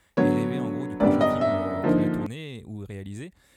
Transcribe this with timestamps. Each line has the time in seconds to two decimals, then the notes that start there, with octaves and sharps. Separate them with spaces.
0.17 D3 F#3 B3 C#5
1.00 F#2 D3 G3 B3 D4 D5
1.21 D#5
1.41 E5
1.83 D3 F3 A#3 D#4